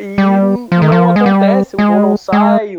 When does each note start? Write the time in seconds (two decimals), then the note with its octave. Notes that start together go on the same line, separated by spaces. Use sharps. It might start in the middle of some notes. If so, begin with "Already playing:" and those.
0.18 G3
0.72 F3
0.82 D#3
0.92 F3
1.16 G#3
1.26 G3
1.78 G#3
2.32 G#3